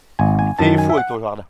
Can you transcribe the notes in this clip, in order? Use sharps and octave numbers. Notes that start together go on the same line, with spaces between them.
G#1 G#5
G#5
F#2 D#3 A5
G#5
E5
F#5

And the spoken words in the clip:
Il me dit T'es fou avec ton jardin.